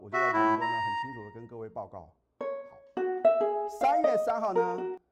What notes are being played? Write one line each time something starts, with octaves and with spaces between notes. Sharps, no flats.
F#4 E5
A2 E4
A#5
C#5
F#4
E5
G#4
F5
D#5
A#4
F#4